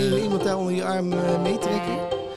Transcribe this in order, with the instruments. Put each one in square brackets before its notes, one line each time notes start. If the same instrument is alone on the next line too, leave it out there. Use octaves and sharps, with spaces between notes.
[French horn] D3 [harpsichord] C5
[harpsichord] A4
G4
F4 A4
[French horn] C3
[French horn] D3 [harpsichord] D4 G4
[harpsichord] D4 G4
G4 C5
[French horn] F3 [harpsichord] F4 A4
[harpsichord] F4 A4
G4 C5